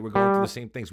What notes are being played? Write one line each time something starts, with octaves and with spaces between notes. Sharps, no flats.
G3